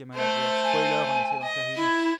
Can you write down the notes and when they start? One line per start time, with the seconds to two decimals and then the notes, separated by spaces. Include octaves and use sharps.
0.14 A3 C5
0.63 G#5
1.42 D#5
1.76 E4 E5